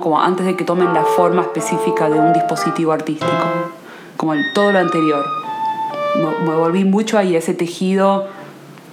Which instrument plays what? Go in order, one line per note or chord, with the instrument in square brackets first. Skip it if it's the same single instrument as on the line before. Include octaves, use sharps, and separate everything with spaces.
[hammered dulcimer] G4
G4 A4 A#4 C#5
A3
D#3 G#4 F5
G4 D#5
[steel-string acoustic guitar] E3 F3 [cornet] C5 [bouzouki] E5
[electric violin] A#6
D#6
A5
D5
A#4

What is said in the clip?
Como antes de que tomen la forma específica de un dispositivo artístico, como todo lo anterior. me me volví mucho ahí, a ese tejido